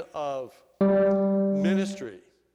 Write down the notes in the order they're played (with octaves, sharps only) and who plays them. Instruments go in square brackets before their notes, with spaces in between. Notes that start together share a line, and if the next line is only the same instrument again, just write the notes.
[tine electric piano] G3